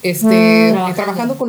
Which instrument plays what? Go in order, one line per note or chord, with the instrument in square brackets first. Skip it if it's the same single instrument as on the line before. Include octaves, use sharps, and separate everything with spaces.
[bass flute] A3